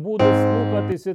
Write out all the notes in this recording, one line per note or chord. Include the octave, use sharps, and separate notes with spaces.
G#2 C4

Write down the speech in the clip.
буде слухатися